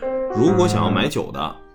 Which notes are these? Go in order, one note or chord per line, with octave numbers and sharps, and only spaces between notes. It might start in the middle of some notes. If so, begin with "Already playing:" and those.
C4
F#4
G#2
A#1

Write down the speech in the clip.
如果想要买酒的，